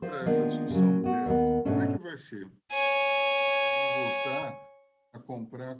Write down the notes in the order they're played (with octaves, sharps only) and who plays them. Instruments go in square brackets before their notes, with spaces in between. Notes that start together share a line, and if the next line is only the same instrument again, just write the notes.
[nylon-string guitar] F3 C5
D#3 F3 G#3 A#3 B3 D4
C#3 F#3
B3 F#4
D#2 B3
G#2 B2 A3 C#4 D4
[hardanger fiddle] C#5 G#5